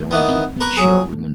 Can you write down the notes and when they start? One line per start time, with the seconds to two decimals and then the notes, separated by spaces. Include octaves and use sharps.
0.11 D#3 E3 B3
0.60 A#4 B4 C#6
0.77 F#3 G#4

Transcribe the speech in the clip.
I want to keep the show within